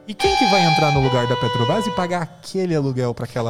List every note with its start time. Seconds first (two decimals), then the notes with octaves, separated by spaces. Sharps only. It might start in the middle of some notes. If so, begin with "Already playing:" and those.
0.19 G5 G#5
1.02 B4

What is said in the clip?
E quem que vai entrar no lugar da Petrobras e pagar aquele aluguel para